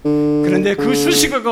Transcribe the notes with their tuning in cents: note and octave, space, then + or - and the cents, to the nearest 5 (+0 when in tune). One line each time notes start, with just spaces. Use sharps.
D3 +20
D3 -40